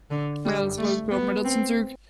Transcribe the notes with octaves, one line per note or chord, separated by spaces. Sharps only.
D3
G3
A3
B3
C4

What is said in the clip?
Ja, dat geloof ik wel. Maar dat is natuurlijk...